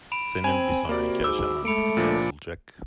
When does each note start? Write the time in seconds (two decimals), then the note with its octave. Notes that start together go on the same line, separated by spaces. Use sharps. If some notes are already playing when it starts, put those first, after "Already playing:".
0.12 B5 D7 E7
0.44 C4 G#5 B5 F#7
0.89 C3 A#3 F#4 D5
1.24 G#2 D6 E6
1.65 G#3 A3 B5 C#7 D7
1.97 A#2 F3 D4